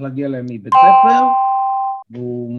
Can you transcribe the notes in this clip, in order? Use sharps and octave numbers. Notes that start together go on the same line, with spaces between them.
G5 C6